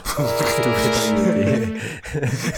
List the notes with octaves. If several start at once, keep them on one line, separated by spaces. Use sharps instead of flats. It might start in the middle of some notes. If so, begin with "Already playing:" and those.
E4 G#4 A#4 D5
A3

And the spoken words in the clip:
Apostouff, c'est pas été.